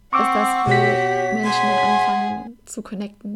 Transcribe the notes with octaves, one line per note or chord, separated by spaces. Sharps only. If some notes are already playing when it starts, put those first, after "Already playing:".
C4 F#5 C#6 D6 E6
B2 F#4 G4 C#5 B6
G#4 F#5 G#5 C6